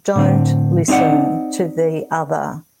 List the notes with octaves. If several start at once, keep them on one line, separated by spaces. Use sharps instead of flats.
A2 D3 C4
C4 D#4 F4 D5 F#5